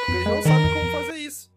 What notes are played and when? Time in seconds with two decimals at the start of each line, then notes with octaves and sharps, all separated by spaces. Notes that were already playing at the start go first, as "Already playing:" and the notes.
Already playing: B4
0.08 F2
0.26 G#3
0.45 D#3 A#4
0.64 F2
0.82 F2